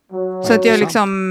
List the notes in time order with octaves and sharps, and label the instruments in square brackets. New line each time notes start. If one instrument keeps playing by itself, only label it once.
[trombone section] F#3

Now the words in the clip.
Så att jag liksom